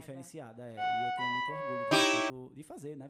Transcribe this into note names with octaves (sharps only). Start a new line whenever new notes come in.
F#5
B5
C#5
D#4 E4 G4